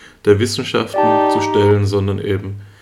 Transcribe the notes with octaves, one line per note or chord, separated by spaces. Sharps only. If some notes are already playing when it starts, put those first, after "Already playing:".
D#4 G4 D5 G5 A5
A#5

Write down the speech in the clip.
der Wissenschaften zu stellen, sondern eben